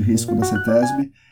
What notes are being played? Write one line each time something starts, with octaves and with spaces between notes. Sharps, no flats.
A#2
F4
F#4
F#6
D5
G#5